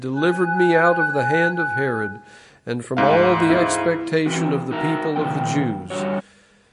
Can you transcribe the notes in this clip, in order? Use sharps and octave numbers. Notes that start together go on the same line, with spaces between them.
G#5 F#6
D2 G#2 F5
E4
E3 C4 F#4
D#4 F#4 A#4 E5 A#5
A#2 D#3 F3 B3 G5
G2 D3 G3 F#4 C#5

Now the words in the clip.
delivered me out of the hand of Herod, and from all the expectation of the people of the Jews.